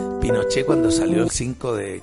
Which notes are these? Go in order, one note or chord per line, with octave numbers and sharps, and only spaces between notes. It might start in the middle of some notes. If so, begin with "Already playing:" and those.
Already playing: G3 B3
B4
E4
F3